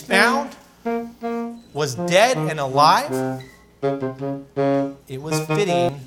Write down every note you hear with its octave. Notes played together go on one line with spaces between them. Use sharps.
A#3
A#3
A#3
F3
D#3
C#3
C3
C#3
C3
C#3
C#3
D#3
D#3
F3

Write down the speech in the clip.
found, was dead and alive. It was fitting